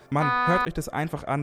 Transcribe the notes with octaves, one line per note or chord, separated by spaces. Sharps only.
B3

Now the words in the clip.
Mann, hört euch das einfach an.